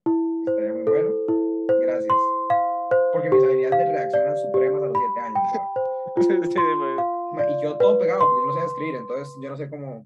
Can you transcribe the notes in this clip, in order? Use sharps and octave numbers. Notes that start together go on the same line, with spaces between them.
E4
C5
A4
E4
C5
C6
F5
C5
G4
F5
D5
G4
B5
G5
C5
F4
C6
F5
D5
B4
C6